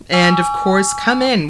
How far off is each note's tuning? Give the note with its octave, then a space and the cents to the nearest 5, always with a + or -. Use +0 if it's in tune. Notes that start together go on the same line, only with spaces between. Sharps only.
G#5 +0 C#6 +35 E6 +45